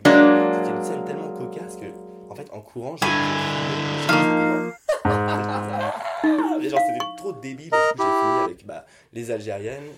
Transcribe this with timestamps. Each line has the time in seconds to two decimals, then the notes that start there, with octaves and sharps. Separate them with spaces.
0.05 F#3 G#3 A#3 D4
3.02 G2 D3 E4 G#5
4.09 F3 A#3 D#4 F5
5.05 G#2
6.24 D#4
6.38 E4
6.77 F5
7.00 C#6
7.73 A#4 D#5 A#5
7.99 E4 G4